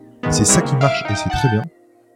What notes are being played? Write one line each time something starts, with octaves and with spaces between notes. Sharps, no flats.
D#3 G#3 B3
G3 G#3 C4 E4 G4 C#5
C#3 A#3
E5 F5 F6 D7
D#4 G5
F#5 A5 G6